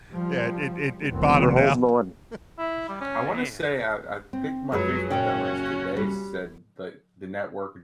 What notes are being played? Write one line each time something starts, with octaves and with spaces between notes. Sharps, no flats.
F3 G3
F1 C2 F2 D#3 B3 C4
E4
G3
C#4
C4
F#2 F3 F#3 G#3 G#4 B4
F#2 A#2 C#3 C#4 F#4 D5 G5
G3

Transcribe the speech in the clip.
Yeah, it it, it, it We're bottomed out. on. I want to say I, I think my Facebook memories today said that the network